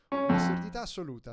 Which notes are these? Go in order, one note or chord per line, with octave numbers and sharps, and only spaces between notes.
C#4
F2